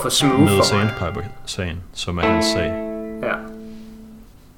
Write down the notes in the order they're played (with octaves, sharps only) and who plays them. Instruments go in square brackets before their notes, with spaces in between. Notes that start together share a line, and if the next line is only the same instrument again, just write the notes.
[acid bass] C3 [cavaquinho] D#4 G4 C5 [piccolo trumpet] F5
[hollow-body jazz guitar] A3 E4